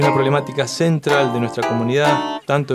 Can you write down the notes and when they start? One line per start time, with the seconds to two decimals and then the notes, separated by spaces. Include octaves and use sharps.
0.02 C4 C#4 D#4 C5
1.09 D3 F3 F4 G4
1.62 E4 G4 G#4 B4
2.05 A3 D4 D#4 F#4